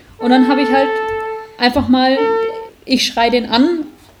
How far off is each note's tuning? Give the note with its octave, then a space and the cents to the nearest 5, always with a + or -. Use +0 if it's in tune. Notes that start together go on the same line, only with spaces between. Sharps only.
A4 +0
A4 +40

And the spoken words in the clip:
Und dann habe ich halt einfach mal, ich schreie den an